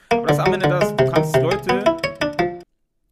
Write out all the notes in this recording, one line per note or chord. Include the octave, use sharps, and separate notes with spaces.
A#3
D3
F#3
D3
G#3
C3
D#3
C3
G#4
B3
E4
C#5
D4
F3